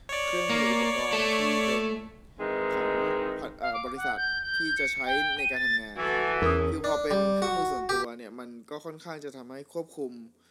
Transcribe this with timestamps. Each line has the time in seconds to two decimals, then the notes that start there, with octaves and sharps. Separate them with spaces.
0.09 C#5 D5
0.50 A#3
1.13 A3 A4
2.39 D#3 E3 G#3 C4 D#4
3.62 F5
3.74 D6
3.97 F#5
4.17 G6
4.43 G6
4.77 C#7
5.06 G5
5.38 D#7
5.54 A6
5.97 E3 F#4 A4
6.42 E2 C#4 A#4 D#6
6.84 D4
7.11 G3
7.42 F#4
7.89 G4